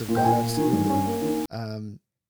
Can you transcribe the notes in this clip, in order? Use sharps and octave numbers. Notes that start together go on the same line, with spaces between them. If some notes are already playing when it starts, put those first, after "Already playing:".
A#2
G5
A#2 G#5
A#3
D#3
G2
C#4
A#3
D#3